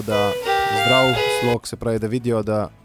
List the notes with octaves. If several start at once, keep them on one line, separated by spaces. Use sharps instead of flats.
B4
G4 A#4
F5
G#4 B4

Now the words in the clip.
da zdrav slog, se pravi, da vidijo, da